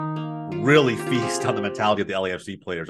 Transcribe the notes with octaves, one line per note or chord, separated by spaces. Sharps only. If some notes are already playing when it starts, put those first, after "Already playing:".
Already playing: D#3 D#4
A#3
D#3 F4
G4
A#3
G4
F4
G4
C3 G#4
G4